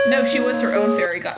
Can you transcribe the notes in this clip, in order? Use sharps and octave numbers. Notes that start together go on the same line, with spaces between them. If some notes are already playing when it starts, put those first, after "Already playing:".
Already playing: C#5
A#3
D#4
A#3
G#4